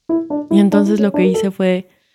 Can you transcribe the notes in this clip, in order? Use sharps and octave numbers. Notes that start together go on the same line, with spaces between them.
E4
D4
E4
D4
E4
C#4
D4
A#4
A4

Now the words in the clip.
y entonces lo que hice fue